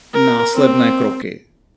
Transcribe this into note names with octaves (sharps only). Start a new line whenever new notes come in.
A#4
C4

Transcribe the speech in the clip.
následné kroky.